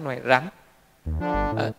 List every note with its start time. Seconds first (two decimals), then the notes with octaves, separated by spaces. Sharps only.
1.06 D#2
1.20 D3 F3 D4
1.34 G1
1.52 A2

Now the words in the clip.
loài rắn à,